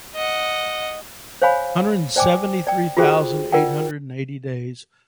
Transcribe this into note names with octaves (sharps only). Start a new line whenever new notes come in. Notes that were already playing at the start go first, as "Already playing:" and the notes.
D#5 F#5
C5 C#5 F5 G#5 B5
C5 D5 G5 G#5 D6
D5 G5
F4 F#4 G#4 A4 C5 G5
F4 A#4 D5 F#5 G5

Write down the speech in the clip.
173,880 days,